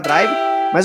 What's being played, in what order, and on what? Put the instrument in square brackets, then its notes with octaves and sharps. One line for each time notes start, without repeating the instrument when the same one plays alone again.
[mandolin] E4 G4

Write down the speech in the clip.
Drive, mas